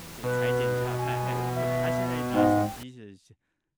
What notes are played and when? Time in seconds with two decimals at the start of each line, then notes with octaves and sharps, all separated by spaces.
0.24 B2 B4
0.98 G#5
1.55 E5
2.32 G#2 G#3 G5